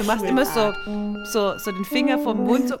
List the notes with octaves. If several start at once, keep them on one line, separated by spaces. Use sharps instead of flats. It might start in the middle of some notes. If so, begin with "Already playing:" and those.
A4
G4
D7
F6
G#3
F6
C#6
D4
A3
B3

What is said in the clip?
du machst immer so, so, so den Finger vom Mund, so,